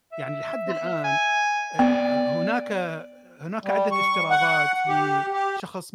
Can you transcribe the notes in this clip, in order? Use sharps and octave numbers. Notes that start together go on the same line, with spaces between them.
E5
G#5
B3 D5
G3
C#6
F#5
G4
G4